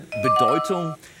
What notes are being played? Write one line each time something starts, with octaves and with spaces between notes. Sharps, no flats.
D#5
D6
F#5
E6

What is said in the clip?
Bedeutung